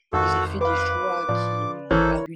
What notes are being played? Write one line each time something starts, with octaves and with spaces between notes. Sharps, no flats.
G#1 F2 F#4 A4
B4 F5 D6
A2 F3 D5
G#1 E3 E4 A4 A#4 C5 C#5 F6